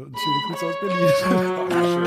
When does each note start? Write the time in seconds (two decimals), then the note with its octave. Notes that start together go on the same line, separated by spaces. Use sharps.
0.16 B5
0.54 C#5
0.87 C#5
1.22 F#3
1.72 F3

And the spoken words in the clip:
Und schöne Grüße aus Berlin. Ach, wie schön.